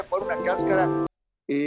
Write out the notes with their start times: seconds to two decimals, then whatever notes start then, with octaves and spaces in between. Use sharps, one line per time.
0.21 B3 A4 C5
0.40 G3 F4 A4
0.59 D3 E4 G4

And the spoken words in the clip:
a jugar una cáscara,